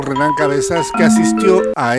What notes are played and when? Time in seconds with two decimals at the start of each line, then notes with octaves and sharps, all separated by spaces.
0.16 B5
0.40 G4
0.76 A#5
0.94 A3
1.16 E4
1.37 A4
1.58 C5